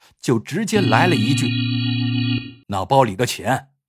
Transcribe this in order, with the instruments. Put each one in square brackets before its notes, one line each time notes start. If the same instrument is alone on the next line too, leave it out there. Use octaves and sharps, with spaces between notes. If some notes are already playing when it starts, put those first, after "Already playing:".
[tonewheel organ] A#2 B3 C#4